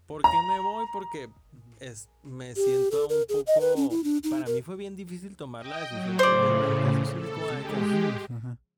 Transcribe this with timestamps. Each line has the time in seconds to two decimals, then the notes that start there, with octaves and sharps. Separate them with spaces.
0.24 A#5
2.57 G4
2.91 A4
3.09 A#4
3.29 G#4
3.47 D#5
3.60 B4
3.76 C#4
3.90 E4
4.04 D4
4.24 D#4
4.46 A#4
5.57 D#5 G5
5.89 F#3
6.19 A2 C#3 C5 D5
7.14 A4
7.53 G#3 G4